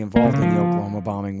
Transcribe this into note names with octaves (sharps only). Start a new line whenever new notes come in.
A#3
C3
C#3
F3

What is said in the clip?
involved in the Oklahoma bombing